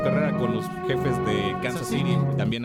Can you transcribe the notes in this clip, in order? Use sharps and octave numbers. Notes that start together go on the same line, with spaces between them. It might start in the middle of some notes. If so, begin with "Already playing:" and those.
Already playing: F2 C3 D#3 G#3 D#5
F#4
D#2 C#3 F#3
F2 C#3 F3 A#3